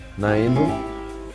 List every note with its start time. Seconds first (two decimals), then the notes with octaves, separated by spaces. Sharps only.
0.28 G4
0.37 F4
0.47 E4
0.55 C#4 F4
0.68 E4 G4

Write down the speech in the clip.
na endzone